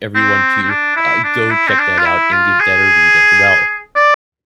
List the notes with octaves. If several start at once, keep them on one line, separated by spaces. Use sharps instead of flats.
C4
C4
D4
E4
D4
E4
C4
D4
F4
E4
F4
G#4
D5